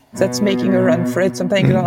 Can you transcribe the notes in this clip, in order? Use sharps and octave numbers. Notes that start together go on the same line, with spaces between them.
B2